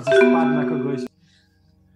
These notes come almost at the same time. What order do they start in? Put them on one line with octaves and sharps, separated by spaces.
E5 G4 F#4 B3